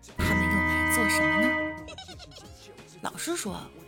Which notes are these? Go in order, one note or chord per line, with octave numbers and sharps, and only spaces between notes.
E2 B2 D#4 B5